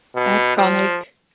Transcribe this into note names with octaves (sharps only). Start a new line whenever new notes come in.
B2
F3